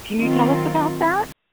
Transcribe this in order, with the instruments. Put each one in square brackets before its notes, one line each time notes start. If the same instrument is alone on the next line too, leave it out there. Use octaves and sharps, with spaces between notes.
[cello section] D#3 F#3 C4 F4